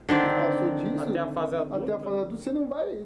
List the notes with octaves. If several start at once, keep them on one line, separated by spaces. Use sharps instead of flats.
D3 D#3 C4 D5